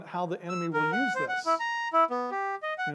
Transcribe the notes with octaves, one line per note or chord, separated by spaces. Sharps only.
E6
A#4
F#5
C5
F#5
E4
A#5
E4
B3
G4
D#5
F#5